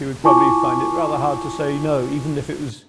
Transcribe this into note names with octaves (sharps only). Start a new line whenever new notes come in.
E4 F4 G#5 A5 C#6 D6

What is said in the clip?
you would probably find it rather hard to say no, even if it was